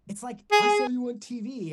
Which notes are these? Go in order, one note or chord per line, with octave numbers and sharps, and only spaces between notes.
G#4